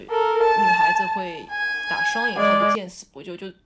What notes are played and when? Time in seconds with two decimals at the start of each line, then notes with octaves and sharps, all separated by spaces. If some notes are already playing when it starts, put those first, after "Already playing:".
0.10 A4 A#4
0.43 A5
1.50 G#5
2.37 G#3 D5